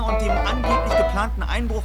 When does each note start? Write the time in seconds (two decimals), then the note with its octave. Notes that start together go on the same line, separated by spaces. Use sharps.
0.08 A3
0.29 F5
0.36 D4
0.49 D5
0.64 E3
0.71 C5
0.90 B3 E5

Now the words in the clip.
und dem angeblich geplanten Einbruch